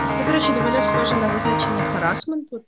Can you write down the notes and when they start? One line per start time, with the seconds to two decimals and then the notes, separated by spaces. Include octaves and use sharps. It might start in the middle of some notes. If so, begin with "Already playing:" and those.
Already playing: D#2 C#3 A#5
0.09 G#3
0.27 D#2
0.43 G#3 C6
0.60 D#2
0.65 A#5
0.77 G#3
0.88 C6
0.94 D#2
1.11 G#1 C6
1.28 G#1
1.45 D#3 A#5
1.62 G#1
1.79 G#1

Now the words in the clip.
Це, до речі, доволі схоже на визначення харасменту.